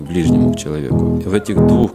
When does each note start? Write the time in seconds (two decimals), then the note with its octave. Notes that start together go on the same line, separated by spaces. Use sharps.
0.24 E2 B2 G#3
0.90 E2 B2 G#3
1.56 E2 B2 G#3